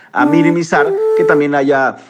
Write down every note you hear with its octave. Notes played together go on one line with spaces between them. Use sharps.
D4
A4
G4
A4